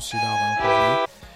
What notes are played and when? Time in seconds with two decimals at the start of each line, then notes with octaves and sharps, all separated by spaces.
0.12 G#5
0.58 E4 G4 B4